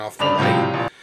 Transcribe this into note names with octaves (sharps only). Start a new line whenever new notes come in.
G1 C#3 D4 D5 B5 F7
A2 C3 F3 F#3 F4 G4
A#1